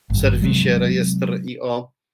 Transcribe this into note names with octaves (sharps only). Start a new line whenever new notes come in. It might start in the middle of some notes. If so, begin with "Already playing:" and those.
G#1 G2
C3 F#3 G#3